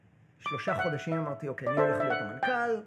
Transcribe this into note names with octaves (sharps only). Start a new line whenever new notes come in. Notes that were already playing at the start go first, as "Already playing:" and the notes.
D6
E5
F#5
E5
D5
D4 A4 C5 E5
E5
F#5
G5